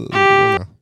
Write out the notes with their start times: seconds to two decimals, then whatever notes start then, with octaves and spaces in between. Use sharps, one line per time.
0.12 G4